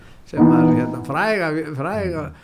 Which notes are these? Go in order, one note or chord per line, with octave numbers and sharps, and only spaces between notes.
E3 B3 D#4